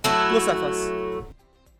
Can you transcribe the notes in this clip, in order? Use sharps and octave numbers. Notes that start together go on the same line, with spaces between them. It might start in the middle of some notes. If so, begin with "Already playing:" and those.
F#3 A3 E4 F#4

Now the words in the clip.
دو صفحه است.